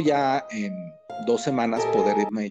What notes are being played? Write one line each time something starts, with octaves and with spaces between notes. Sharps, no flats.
D#5
F5
G4 A4 A#4 D#5 G#5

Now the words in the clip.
ya en dos semanas poderme